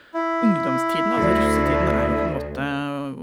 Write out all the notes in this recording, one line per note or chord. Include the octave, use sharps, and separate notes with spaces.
E4
D2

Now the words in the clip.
ungdomstiden. Altså russetiden er jo på en måte